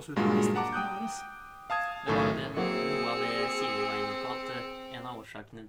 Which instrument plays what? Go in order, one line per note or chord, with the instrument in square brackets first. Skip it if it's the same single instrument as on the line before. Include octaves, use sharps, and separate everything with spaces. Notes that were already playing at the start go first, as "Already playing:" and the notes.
[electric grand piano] G2 A#2 F#3 G#3 F4 F#4
F#5 A5 A#5 D6
G5 D#6 F#6 G6
F5 A5 D#6 G#6
B1 A2 D#3 A4 G#5
[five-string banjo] F#3 A#3 E4 [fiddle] C4 [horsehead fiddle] G#4 [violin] E6 C#7